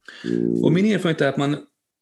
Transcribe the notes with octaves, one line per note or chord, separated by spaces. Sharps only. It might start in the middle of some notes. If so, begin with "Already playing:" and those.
A#1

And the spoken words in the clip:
Och min erfarenhet är att man,